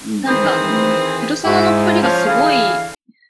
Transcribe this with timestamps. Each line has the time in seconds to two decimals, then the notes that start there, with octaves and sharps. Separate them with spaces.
0.27 D#3 E3 C4 G#4 B4 C5
1.45 G#2 E4
2.02 F3 C#4
2.26 D3 E3 G#4 F5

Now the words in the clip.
うんなんか、うん、ペルソナのくくりがすごい